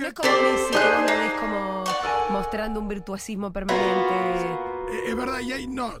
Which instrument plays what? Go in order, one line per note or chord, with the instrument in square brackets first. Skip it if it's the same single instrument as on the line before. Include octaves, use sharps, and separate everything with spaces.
[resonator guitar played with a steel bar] C4 A4 [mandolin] G4 C5 D5
[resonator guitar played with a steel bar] D4 D#4 G#4 [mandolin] C5 G#5 F#6
[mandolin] A#3
D5 F#5 C#6
[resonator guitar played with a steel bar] A4 A#4 G#5
[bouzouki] A#3 B3 F4 F#4